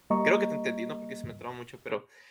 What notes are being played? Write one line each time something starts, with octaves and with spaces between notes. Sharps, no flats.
G3 A#3 D#5 A#5 C#6